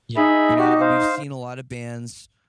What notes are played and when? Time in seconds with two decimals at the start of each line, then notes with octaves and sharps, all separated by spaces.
0.17 D#4 G#4 E5 B5
0.58 F#4 G4
0.81 C5 F5